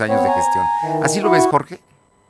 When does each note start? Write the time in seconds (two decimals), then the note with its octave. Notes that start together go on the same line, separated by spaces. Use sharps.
0.09 B3 C4 C#5
0.28 G#5 A#5
0.83 D#3 E3
1.23 E4 F#4 C#6